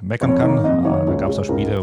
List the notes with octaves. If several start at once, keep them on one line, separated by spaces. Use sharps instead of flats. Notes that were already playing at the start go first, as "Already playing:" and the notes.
F2 C#5
D#3 A#3
F2 D#5
D#3 A#3 C#5
C#2
C#3 G#3 C#4
C#2 A#4